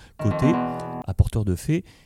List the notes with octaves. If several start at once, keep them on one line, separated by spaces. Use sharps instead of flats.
D#3
F2
B2
E2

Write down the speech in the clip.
côté apporteur de faits